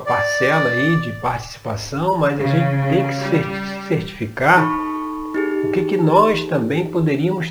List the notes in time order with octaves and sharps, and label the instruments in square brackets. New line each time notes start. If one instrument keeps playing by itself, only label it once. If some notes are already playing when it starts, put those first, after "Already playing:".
[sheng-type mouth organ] D5
[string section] C#3
C#3
G3
[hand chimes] D#4 A4 B5 C#6
D#4 G4 G#4